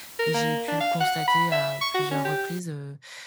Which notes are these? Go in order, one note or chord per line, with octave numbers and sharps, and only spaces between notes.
A#4
A#3
D4
F5
F#5
B5
E5
C#6
F#4
C#4
G4